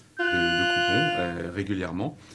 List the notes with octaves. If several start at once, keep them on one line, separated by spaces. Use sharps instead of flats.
F4 F#6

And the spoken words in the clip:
de, coupons euh, régulièrement.